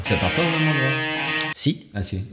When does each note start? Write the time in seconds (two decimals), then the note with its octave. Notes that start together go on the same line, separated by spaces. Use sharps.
0.07 C#3
0.23 D#3
0.37 F3
0.45 C#3
0.52 D#3
1.15 C#3
1.25 D#3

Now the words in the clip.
Ça part pas au même endroit? Si, Ah si.